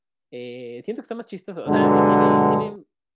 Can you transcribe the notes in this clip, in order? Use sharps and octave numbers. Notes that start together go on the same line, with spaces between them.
G2 B2 D3 F#3 G#3